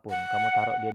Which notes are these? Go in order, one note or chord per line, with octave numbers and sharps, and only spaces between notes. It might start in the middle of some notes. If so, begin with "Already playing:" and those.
F#5